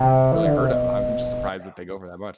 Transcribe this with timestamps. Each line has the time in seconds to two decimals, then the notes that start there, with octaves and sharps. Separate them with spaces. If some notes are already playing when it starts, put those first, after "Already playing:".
Already playing: C3
0.32 E3
0.45 D3
0.57 C3
0.68 B2